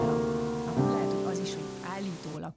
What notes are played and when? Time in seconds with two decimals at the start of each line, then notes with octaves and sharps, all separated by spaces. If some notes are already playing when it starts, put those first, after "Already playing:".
Already playing: D2 C3 D#3 A#3 F4
0.76 C3 G3 D4 G4